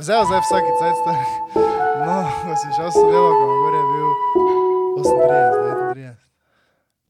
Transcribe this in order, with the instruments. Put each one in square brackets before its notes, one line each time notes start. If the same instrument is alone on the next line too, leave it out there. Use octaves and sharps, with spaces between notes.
[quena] A5
B5
A5
[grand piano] B4
[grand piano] A4 [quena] G#5
[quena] G#5
F#5
G#5
A5
G#5
[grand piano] G#4 [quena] A5
[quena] B5
A5
B5
[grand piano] F#4
[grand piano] B4 [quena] A5
[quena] E5
F#5
G#4
E4
F#4